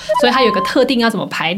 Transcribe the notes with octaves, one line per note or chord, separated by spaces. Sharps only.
D#5
B5
D5
G#5
C6